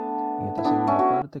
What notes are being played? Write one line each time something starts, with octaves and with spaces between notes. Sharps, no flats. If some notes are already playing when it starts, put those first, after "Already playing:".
Already playing: A3 B3 D4
E4
B3 D4
C#4 E4
F#4